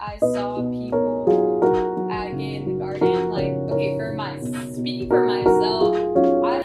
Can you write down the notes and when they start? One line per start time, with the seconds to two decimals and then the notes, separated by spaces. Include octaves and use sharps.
0.22 B2 B4 D#5
0.57 B2
0.92 B2 A#4 C#5
1.27 F#3 F4 G#4
1.62 F#3 F#4 A#4
1.97 F#3
2.32 C#3
2.67 F#3
3.01 F3 F#4 A#4
3.36 C#3 A#4 C#5
3.71 C#3 A#4 C#5
4.07 C#3
4.42 B2
4.77 B2
5.11 B2 F#4 A#4
5.46 F#3 F#4 A#4
5.81 F#3 F4 G#4
6.15 F#3 C#4 F4